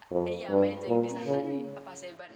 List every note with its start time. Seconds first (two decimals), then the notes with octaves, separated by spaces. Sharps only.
0.11 F2
0.50 G2
0.87 A#2
1.27 C#3